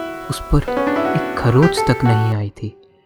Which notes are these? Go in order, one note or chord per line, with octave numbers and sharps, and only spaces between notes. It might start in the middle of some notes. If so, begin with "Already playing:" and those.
Already playing: E4 F#4
B3
C#4
D4
E4
F#4
G4
A4
F#4